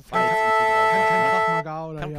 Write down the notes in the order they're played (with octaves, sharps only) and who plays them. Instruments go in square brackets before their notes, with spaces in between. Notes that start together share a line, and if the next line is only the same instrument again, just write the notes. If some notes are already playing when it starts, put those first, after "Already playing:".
[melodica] A4 E5